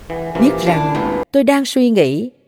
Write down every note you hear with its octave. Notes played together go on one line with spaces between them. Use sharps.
E3 G4 G#4 F#5
A#2 C#3 E3 F3 A#3 F4 G4
D4 E4
G#1 D#2 A2 A3 B3 G#4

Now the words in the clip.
Biết rằng tôi đang suy nghĩ,